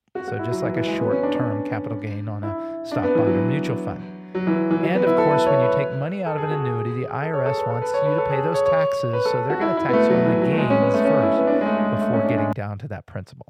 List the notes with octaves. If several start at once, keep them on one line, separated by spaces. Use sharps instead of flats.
F#4
F#4
E4
F#3
E3
E3
G#3
B3
C#4
D4
D4
E4
D4
B3
E3
F#3
F#3
E3
E3
F#3
B3
E4
A4
B4
C#5
B4
A4
G#4
F#4
G#4
A4
C#5
G#4
A4
B4
A4
B4
C#5
B4
A4
G#4
C#5
C#5
B4
A4
F#4
E4
E4
B3
A3
F#3
E3
F#3
A3
G#3
C#4
B3
A3
C#4
E4
B3
D4
C#4
G#3
A3
G#3
A3
A3
C#4
D4
G#3